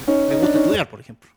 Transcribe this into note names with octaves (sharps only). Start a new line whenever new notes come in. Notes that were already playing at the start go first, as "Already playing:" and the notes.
C#4 D#4
D#4
D4
C#4 D#4